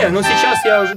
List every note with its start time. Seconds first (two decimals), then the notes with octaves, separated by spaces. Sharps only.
0.22 C4 D#4 G4 G5 A5
0.62 F5 G5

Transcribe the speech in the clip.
Не, ну сейчас я уже.